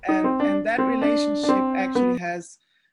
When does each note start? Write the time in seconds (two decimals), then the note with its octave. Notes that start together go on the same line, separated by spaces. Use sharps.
0.09 D#4
0.24 C4
0.40 D4
0.78 C4
1.02 D4
1.43 D4
1.49 C4
1.95 B3